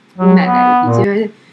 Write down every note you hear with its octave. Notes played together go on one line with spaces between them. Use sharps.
F#3
B3
A#2